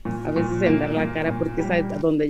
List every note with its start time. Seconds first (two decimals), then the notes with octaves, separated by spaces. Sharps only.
0.05 A#2
0.36 A#2
0.66 A#3
0.97 A#3
1.28 A#2
1.58 G3